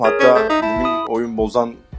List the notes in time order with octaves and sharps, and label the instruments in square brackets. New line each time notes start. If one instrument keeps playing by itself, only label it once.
[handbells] G#4 A#4 C#5
[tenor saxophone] C#4
[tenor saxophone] A3 [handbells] G6
[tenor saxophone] D#4 [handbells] E5
[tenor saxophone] E4 [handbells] A5
[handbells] B5 D#6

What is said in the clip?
Hatta bugün oyun bozan